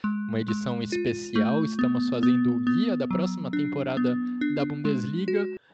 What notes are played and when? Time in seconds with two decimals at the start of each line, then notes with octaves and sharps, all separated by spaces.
0.04 G#3
0.48 G#3
0.92 F4
1.36 A3
1.79 B3
2.23 B3
2.67 B3
3.11 F#3
3.53 D4
3.97 B3
4.41 D4
4.85 G#3
5.28 F#4